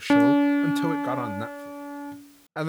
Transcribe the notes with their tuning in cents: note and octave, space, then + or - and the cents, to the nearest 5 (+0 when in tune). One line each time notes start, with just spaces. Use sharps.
D4 -45